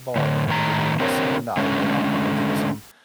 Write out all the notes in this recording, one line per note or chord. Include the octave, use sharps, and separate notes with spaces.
A2 D3
A2 D#3 A#5
D3 C4 G4 A#4 C#5
D3 G#3 A3 C#4